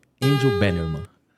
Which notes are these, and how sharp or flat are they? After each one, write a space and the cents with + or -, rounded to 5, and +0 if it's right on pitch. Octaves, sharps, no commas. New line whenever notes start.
G#4 -45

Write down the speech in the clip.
Angel Bannerman. Não